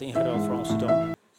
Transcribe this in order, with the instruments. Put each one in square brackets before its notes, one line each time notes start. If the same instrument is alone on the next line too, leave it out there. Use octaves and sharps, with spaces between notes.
[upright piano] E3 E5
G#2
E3
A2
E3 E5